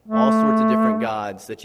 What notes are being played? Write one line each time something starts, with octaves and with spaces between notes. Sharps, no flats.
A3